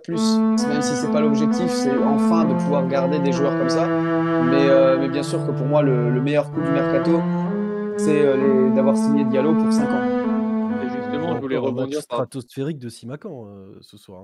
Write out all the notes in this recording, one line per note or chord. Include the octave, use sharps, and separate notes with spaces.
A3
B3
A3
B3
A3
F3
F3
E3
D3
E3
F3
G#3
G#3
A3
A3
B3
A3
B3